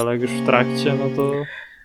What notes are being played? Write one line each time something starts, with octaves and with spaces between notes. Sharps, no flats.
C3 A#3 C#4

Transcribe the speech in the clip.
ale jak już w trakcie, no to...